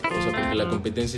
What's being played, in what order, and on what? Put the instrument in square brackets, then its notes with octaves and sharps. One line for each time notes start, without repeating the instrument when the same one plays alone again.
[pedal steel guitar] E4
F3 F4
A3 C4
F3